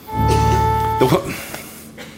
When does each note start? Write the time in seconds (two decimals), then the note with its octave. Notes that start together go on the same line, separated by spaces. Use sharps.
0.11 A1 D2 A4